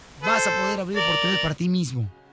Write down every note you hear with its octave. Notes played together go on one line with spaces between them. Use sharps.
A4 C5
A#4 D5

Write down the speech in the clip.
vas a poder abrir oportunidades para ti mismo.